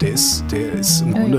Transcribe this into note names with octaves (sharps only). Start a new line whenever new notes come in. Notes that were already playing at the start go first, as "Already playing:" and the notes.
D#3
C#4
D#2
D4
G3
E3
G3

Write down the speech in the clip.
Der ist, der ist im Grunde.